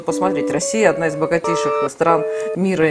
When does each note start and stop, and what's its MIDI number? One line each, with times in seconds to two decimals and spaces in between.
0.11 0.59 62
0.11 0.59 71
0.62 1.38 73
1.44 1.87 69
1.44 1.87 74
1.44 1.87 82
1.44 1.87 86
1.44 1.87 88
2.09 2.55 69
2.09 2.55 75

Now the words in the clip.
посмотреть. Россия одна из богатейших стран мира